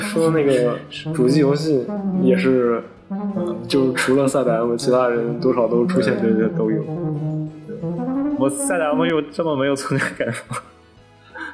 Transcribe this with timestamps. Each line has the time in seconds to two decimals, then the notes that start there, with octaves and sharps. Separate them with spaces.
0.02 G#3
0.13 A3
0.25 D#3
0.36 D3
1.05 D#3
1.11 E3
1.16 D#3
1.27 E3
1.88 G#3
1.97 G3
2.08 F#3
3.10 G3
3.18 G#3
3.27 G3
3.36 F3
3.71 F3
3.78 E3
4.47 E3
4.81 C#3
5.16 C#3
5.27 D3
5.38 F3
5.73 F3
5.84 F#3
6.13 G#3
6.18 G3
6.30 G3
6.41 F3
6.52 E3
6.70 D#3
6.87 D#3
6.96 F3
7.03 D#3
7.12 D3
7.20 D#3
7.82 E3
7.89 F3
7.98 B3
8.07 C4
8.15 C#4
8.24 D4
8.58 C#4
8.92 C4